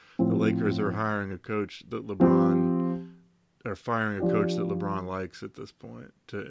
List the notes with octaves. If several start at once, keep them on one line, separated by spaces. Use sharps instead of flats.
A2 F3 C4
F3 C4 G4
F3 D4 G4